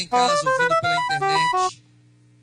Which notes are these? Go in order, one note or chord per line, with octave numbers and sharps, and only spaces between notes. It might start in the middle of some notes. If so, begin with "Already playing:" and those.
B3
D5
C5
B4
E5
F5
B5
G5
G4
B5
F#4